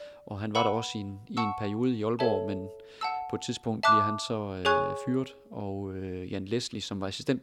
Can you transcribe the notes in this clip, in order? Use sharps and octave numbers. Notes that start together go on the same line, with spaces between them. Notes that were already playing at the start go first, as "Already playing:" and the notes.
Already playing: D5
B4 F#5 B5 E6
F#5 A5 C#6 E6
A4 C#5 E5 A5
F#5 A5 E6
E5 A5 D6 F#6
G#4 C#5 G#5 C#6 F#6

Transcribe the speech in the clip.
og han var der også i en, i en periode i Aalborg, men på et tidspunkt bliver han så øh, fyret, og øh, Jan Leslie, som var assistent